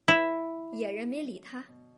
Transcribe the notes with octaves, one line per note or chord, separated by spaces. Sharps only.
E4